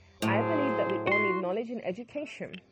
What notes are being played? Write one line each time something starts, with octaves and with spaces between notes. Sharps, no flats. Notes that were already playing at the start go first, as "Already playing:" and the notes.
A2 F#3 G#4 C5
F#4 C6